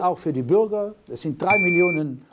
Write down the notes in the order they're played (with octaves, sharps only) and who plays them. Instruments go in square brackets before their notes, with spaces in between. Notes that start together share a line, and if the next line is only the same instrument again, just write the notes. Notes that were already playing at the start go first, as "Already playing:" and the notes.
[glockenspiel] D7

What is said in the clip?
auch für die Bürger. Es sind drei Millionen